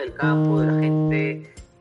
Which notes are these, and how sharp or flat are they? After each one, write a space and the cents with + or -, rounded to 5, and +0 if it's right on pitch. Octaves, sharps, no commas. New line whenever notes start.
D#3 -10